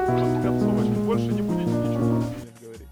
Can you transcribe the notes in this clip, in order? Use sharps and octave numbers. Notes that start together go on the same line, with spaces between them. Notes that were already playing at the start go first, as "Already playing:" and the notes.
Already playing: F#4 G4
B2 E4
D#4
B2
G#3
A#2
G#3
A#2
G#3
F3 D#4
A#2
D4
A#2
C#4
A#2
D#4
D4